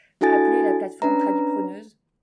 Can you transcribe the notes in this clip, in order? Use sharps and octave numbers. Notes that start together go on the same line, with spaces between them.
D4 E4 F#4 A4 G#5 A6
C#4 D4 B4 A#5